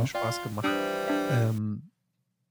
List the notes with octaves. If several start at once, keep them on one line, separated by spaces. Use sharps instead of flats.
F4 D5 G5
E3 F3 G3 D4 D#6 F#6
D4 E5